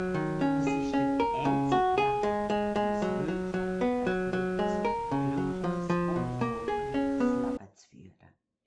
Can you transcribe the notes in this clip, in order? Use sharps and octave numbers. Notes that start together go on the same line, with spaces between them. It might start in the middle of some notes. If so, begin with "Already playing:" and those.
Already playing: F#3
D#3
C#4
G#4
C#4
A#4
C#3
F#4
G#4
G#3
G#3
G#3
F#3
F#3
F#3
B3
F#3
F#3
G#3
A#4
C#3
F#3
F3
F3
B2
A#3
G#4
C#4
B3